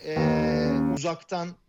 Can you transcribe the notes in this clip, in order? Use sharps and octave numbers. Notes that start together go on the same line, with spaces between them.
D#2 B4
C#4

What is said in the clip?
e, uzaktan